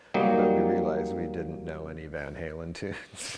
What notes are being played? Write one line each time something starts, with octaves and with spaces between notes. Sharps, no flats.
F#3 G3 A#3 D#4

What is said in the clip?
but we realized we didn't know any Van Halen tunes.